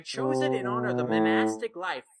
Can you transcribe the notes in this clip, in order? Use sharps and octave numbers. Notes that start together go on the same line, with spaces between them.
C3
B2
A2